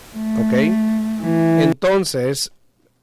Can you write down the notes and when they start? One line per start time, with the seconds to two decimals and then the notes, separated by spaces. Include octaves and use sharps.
0.16 A3
1.22 E3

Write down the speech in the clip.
¿Ok? Entonces,